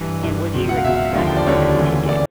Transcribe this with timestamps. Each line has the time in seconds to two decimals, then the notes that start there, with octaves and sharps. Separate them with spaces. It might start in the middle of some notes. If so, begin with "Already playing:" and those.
Already playing: G2 E3
0.23 G2 E3
0.54 C#2 B2 F#3
0.69 F#5
0.77 F5
0.84 C#2 B2 F#3 E5
0.95 F5
1.05 E5
1.15 D#2 D3 F3 F5
1.27 G5
1.37 D5
1.46 D#2 D3 F3 C#5
1.77 D2 C#3 E3
2.09 C#3 D5